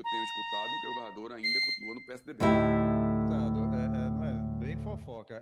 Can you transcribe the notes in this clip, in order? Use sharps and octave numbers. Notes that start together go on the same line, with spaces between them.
A#5
C7
D2 A2 D#4 E4 G4